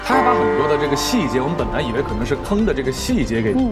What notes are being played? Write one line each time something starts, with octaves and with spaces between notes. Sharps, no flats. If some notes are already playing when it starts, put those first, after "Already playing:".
D3 F3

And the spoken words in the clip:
他还把很多的这个细节，我们本来以为可能是坑的这个细节给